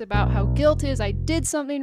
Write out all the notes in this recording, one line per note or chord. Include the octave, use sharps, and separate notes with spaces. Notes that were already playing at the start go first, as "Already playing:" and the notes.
B1
F1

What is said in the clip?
about how guilt is I did something